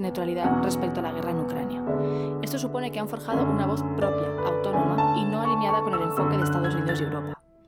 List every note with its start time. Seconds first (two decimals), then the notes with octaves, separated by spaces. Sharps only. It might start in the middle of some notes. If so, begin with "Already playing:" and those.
Already playing: E2
0.43 E2 B2 F#3 C#4 F#5
1.86 D3 G#3 B3 D4 E5
3.30 F#2 D3 A3 C#4
4.01 D5
4.38 B4
4.73 D3 A3 C#4 G#5
4.98 A5
5.45 C#6
5.69 C#6
5.93 E6
6.17 F#2 D3 F#3 C#4 E6
6.42 F#6
6.64 G#6
6.89 A6